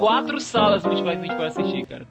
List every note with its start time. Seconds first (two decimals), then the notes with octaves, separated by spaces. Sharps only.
0.10 A#3 D#4
0.56 F#2 C#3 A3 A#3 C#5 F#6
0.84 G3 D4 F4 B4 D#5
1.05 F#3 F5
1.29 B3 A#4 F5 G5
1.56 F#3 G3 C#4 F4 F#4